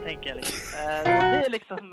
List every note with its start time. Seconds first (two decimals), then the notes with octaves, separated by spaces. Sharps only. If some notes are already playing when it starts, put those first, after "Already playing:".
Already playing: G#2 F#3 G#4
1.05 B2 F#3 F4
1.20 F#4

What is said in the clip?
Tänker jag liksom. Eh, och det är liksom...